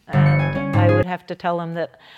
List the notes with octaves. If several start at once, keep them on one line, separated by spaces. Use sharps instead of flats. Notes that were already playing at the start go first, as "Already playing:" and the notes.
G1
C#7
G#5
C#4
G#2
G#4